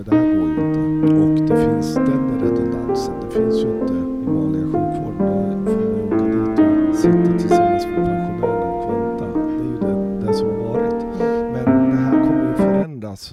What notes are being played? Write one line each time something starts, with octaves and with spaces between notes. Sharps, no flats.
D#4
D#3
D#3
A#3
C4
A#2
G4
A3
C4
D#3
F4
G3
A3
A2
D#4
F3
F4
F3
A#4
A#3
D#4
G3
A4
A#3
A#3
C3
D#4
G3